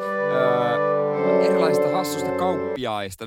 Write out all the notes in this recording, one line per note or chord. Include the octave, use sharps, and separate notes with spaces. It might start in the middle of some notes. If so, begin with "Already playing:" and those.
Already playing: G3 B4 D5
D3
G3
F#2 A4 C5
D3
F#2
G3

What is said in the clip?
öö, erilaisista hassusta kauppiaista.